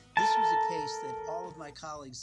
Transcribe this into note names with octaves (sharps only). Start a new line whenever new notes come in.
A4 A#4 A5